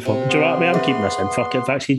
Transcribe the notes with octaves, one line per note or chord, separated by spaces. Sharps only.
C3
B3 C6
G#4 B4 E5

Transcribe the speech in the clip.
full. Do you know what, mate? I'm keeping this in. Fuck it, vaccine